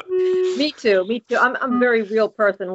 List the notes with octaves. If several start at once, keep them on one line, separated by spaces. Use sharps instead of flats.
F#4
B3